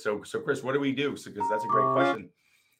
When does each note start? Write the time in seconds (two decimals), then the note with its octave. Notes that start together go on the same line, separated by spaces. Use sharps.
1.40 A#5
1.69 C3 C#6 D6
1.98 C#4 F4 F5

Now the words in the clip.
So, so Chris, what do we do? Because so, that's a great question.